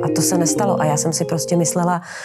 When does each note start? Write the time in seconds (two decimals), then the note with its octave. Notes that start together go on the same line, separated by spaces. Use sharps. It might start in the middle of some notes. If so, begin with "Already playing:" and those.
Already playing: A#2 F4 G4 A#4 C5
0.08 D#4
0.23 D#4
0.31 D4
0.40 D#4
0.49 G4
0.56 C3 G3 A#3 A#4
0.67 C5
0.78 C5
0.88 A#4
1.21 G#4
1.53 C5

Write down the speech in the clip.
A to se nestalo. A já jsem si prostě myslela,